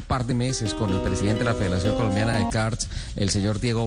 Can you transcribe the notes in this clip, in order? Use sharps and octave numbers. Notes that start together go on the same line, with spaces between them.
G4
D#4
B2
B2
G3
B5
F#3
C4
F5
C#4
A#3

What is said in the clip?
par de meses con el presidente de la Federación Colombiana de Karts, el señor Diego